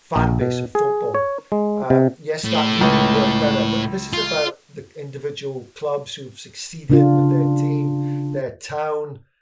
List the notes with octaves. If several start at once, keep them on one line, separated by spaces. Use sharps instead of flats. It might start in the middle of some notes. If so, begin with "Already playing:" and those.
A#1
B2
G#4
C#5
G#3
C3
A2
C#2
F4
C#3 D4 F4